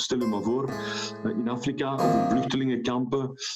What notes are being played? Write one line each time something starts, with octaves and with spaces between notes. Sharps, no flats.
C5
A2 G#3
C2 D#3 F3 A#3 D#4